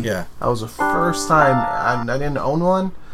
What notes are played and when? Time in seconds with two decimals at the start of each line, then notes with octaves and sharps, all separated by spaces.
0.79 G3 D4 C6
1.39 E5 F5 A5 A#5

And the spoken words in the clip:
yeah, That was the first time I, I didn't own one.